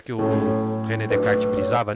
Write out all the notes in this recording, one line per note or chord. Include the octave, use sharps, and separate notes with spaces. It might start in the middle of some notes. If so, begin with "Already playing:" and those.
A2 F#3 C#4 A4
F#3 A3 D4 B4
C#5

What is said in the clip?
que o René Descartes brisava